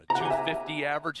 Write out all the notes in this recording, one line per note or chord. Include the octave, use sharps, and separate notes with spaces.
A#5
F#5
G4
G#5
E5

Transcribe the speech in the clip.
A 250 average.